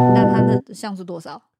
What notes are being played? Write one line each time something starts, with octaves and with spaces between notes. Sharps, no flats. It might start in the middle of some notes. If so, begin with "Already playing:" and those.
Already playing: B2 B3 F#5 A5
G3
B2
B2